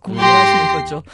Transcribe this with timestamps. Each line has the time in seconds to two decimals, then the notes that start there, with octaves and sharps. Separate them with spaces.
0.19 G4 C6 A#6 C7